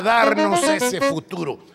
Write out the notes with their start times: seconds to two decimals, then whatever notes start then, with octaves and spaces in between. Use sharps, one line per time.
0.23 C#4
0.38 D#4
0.52 F4
0.63 C#4
0.66 D#4
0.81 B3
1.02 C#4